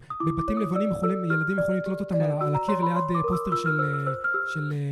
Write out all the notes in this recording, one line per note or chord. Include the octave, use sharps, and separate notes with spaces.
D#6
E4 D6
D6
C#5
D#6
D5 E6
A4 E6
G4 F6
D5
G4
D5
F#4 E6
A#5
C#5 C6
B5
C#5 C6
D6
A#4 D#6
E6
F4 E6
F6
C5 E6
E6
C5 E6
F6
G4 E6